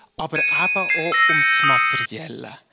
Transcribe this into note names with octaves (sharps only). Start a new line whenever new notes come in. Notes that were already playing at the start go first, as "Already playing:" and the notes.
G#6 C#7 D#7 E7
G#6 C7 E7
E6 A#6
G6 C#7
D#6 C#7